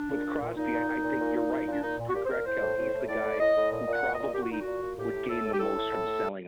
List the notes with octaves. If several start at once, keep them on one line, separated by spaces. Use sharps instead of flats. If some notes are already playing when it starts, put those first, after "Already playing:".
Already playing: D4
A#2
A#2
A#2
A#2 D#4
A#2
A#2
A#2
A#2
A#2
A#2
A#2
D4
A#2 D#4
A#2
F#4
A#2 G4
C5
A#2 A#4
A2 C5
A2
A2
A2
A2 D5
A2
A2 D#5
A2
A#2 D#5
A#2
F#5
A#2
D#5
A#2
A#2 G4
F#4
A#2 D#4
F#4
A#2
A#2
A2 G4
A2
A2 A4
A2
G4
A2 A4
A2
A2
A2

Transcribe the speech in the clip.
with Crosby, I, I think you're right. You're you're correct, Kel. He's the guy who probably would gain the most from selling